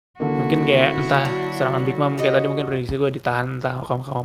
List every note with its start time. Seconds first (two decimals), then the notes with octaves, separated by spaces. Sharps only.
0.20 D#1 D3 A#3 E4 F#4
1.25 F#3 D4
2.18 G3 F#4 D#5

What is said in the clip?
Mungkin kayak entah serangan Big Mom kayak tadi mungkin prediksi gue ditahan entah kamu kamu